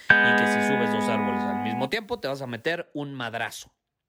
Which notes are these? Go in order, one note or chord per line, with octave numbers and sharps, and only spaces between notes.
G#3 B3 G6